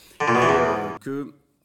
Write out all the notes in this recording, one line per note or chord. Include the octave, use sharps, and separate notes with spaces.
D3
A#2
B2
E3
E2